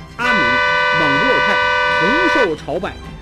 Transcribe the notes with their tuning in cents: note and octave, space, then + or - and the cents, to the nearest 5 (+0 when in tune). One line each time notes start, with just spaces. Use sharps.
B4 +25 D5 +0 B5 -40